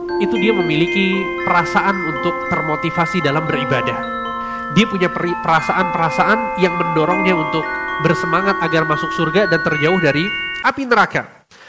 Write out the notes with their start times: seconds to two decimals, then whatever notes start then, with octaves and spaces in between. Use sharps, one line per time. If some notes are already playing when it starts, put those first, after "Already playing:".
Already playing: F4
0.09 D4 G6
0.22 D#4
0.34 B3 C7 D#7 G7
0.48 A#3
0.60 A#3 G6
0.87 C7 D#7 G7
1.13 C4 C6
1.38 E6 A6 C7
1.65 C6
1.90 E6 A6 C7
2.12 C4 C#4 C6
2.42 E6 A6 C7
2.69 C6
2.94 E6 A6 C7
3.21 C#4 C6
3.34 C4
3.47 B3 E6 A6
3.72 A#3 C6
3.99 E6 A6
4.25 A#3 C6
4.51 E6 A6
4.76 C6
5.02 E6 A6
5.28 A5
5.55 D6 G6 C7 D#7
5.80 C4 A5
6.07 D6 G6 C7 D#7
6.33 A5
6.59 D6 G6 C7 D#7
6.84 C#4 A5
6.98 D#4
7.10 D#4 D6 G6 C7 D#7
7.23 E4
7.36 F#4 C#6
7.63 F#6 A#6
7.88 F#4 C#6
8.15 F#6 A#6
8.40 E4 C#6
8.67 F#6 A#6
8.93 C#6
9.18 F#6 A#6
9.45 F#6
9.71 A#6 C#7 F7
9.96 F#6
10.23 A#6 C#7 F7